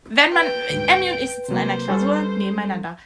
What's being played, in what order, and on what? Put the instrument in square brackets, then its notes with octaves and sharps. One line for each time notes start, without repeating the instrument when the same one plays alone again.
[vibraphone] B4 [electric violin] G5 D7
[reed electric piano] D2 G#2
[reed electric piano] C3 F#3 A#3 [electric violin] C5
[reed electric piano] G3 C#4 A4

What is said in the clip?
Wenn man, Emmy und ich sitzen in einer Klausur nebeneinander.